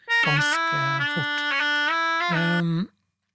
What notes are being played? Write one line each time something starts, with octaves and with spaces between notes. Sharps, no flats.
A#4
C#4
D4
E4
D4
C#4
D4
E4
F4
D4